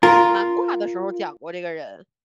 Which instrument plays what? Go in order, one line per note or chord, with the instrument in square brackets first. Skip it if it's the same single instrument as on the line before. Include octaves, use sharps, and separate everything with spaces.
[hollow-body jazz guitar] F4 A#4